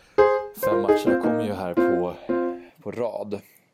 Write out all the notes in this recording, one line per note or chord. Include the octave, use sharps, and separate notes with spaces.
G#4 C5
C5
F4 A#4
D#4 G#4
C4 F4
A#3 D#4
C4 F4
C4 F4